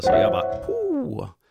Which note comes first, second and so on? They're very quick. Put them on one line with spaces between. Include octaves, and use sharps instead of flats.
C5 F#5 C#5 E5